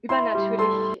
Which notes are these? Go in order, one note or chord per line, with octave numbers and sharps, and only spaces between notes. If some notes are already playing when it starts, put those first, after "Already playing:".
E4 C6
G3
A4 C6